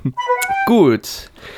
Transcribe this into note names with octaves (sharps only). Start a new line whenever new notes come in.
B5
B4
F#5
G5